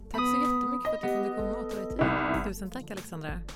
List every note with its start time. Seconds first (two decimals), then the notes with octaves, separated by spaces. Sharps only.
0.14 B3 B5 D#6
0.85 D#5
1.03 B3 G4
1.35 A4
1.99 C2 D#4 E4